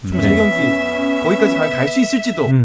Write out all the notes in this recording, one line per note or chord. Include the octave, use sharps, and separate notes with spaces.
B3 C#4 E5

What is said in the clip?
23경기 거기까지 갈수 있을지도 음.